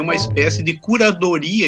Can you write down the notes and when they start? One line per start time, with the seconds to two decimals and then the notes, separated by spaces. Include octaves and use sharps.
0.10 G3
0.20 A2
0.31 G#2
0.41 G#2